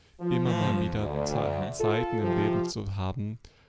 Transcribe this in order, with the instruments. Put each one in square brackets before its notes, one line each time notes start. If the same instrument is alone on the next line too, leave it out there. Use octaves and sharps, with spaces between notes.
[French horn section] F3
D2
F4 A4
C3 F3